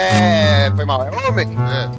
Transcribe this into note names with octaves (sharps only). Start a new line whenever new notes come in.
G#2
G2
A2
B2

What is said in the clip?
É. Foi mal. É homem? É.